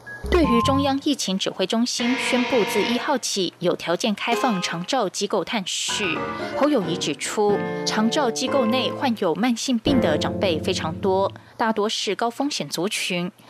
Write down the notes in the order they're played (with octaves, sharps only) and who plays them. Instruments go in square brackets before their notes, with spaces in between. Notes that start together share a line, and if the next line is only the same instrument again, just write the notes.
[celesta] G#6
[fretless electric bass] C2 [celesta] G#4
[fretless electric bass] F3 G3 [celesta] A5 C6
[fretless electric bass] G2 C#3 F3
[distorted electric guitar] A#3 B3
[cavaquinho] G#4 C5
[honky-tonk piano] F#1 B5 F#6 G#6
C#3 D#6 F#6 E7
F1 A2 C#4 A#4 D6 B6
G#3 F4 F5 F#6
F#4 D5
D3 D#3 F#3 B3 C4
[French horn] D3 [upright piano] F3
[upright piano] A2 C5
[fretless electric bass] F#2 A2 F3